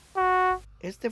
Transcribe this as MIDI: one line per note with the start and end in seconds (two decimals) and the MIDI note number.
0.17 0.53 66